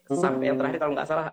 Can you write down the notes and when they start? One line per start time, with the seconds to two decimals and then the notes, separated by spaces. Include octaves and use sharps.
0.10 C#3
0.16 F3
0.22 F#3
0.29 C3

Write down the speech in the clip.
sampai yang terakhir kalau nggak salah